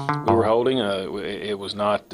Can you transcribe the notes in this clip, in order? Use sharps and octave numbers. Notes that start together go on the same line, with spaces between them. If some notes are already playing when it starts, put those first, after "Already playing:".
Already playing: C#3
D3
G2